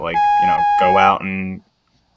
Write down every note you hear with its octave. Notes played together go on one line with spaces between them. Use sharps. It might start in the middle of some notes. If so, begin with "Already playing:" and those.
G#5
G#5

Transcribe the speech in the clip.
Like, you know, go out and